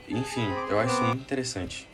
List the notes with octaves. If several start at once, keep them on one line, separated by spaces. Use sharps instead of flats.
G#4 A5
G#4
B5
C4
D6
C6
C4
B3 D6